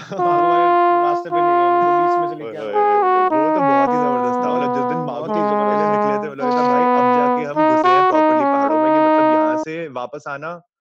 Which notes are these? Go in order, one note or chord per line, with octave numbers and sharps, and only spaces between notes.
F4
F4
G#4
F#4
D#4
C#4
B3
G#3
B3
D#4
F#4
D#4
C#4
D#4